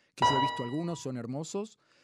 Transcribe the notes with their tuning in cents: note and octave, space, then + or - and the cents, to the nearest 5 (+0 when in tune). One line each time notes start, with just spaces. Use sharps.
B5 -30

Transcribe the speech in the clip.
que yo he visto algunos, son hermosos,